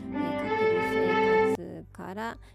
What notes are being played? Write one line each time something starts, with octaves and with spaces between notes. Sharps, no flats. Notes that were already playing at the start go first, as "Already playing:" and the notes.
Already playing: A2 G3 C4
D4
A4
A4
A4